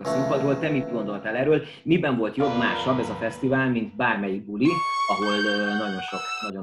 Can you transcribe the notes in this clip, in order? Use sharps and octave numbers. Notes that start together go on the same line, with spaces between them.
C#2 E3 A3
D#2 F4 A#4 B4 D5
C#6
G6
F#5
E6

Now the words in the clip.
a színpadról, te mit gondoltál erről? Miben volt jobb, másabb ez a fesztivál, mint bármelyik buli, ahol nagyon sok, nagyon